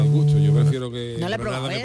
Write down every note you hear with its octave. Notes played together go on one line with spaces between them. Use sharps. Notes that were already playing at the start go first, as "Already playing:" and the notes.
Already playing: D3